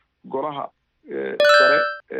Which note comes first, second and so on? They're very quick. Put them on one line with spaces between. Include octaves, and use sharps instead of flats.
D5 F#6 E6 G6